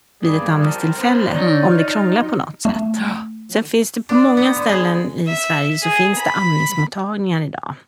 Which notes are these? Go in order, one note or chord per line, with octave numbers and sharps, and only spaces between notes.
G2 G#4 D5
F3 G3 A#4
D3 B3 C5
D#4 C#5 D5
F4
G4
A3
D4
B3
D3
G#4
E5
G#4
B5